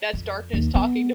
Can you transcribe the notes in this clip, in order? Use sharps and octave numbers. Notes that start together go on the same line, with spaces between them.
F2
D#2
B3